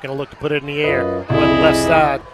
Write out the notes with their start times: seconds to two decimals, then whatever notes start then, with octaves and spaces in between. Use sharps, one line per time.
0.84 F#2 F4 B4 D#5
1.30 C2 F2 E4 G#4 D#5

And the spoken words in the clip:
Going to look to put it in the air. Going the left side.